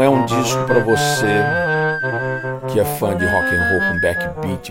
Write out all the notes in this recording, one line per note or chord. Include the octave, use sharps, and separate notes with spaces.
A#2 A#5
A#2 D6
A#2
C3 D#6
C3 G6
D3 G6
C3
D3
F3
D#3
C3
A#2
C3
C3
C3
D3
F3
G#3 G#6
C4
A#3
G3
F3
D#3
C3